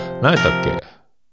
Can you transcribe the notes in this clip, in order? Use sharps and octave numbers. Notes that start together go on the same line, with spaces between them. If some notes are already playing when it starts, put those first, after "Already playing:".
Already playing: C3 F3 C5
C3 F3 A#4